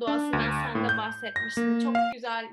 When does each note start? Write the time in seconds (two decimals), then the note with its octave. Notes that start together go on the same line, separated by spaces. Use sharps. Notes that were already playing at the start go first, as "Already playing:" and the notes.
0.07 D4
0.33 D2
0.75 A2
0.89 G6
1.36 A#6
1.57 A#3
1.95 F5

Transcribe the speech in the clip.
doğasından sen de bahsetmiştin. Çok güzel